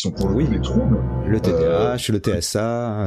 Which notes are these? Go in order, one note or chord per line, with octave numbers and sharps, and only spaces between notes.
C2 B2 F3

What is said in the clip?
sont pour le coup des troubles. Le TDAH, le TSA.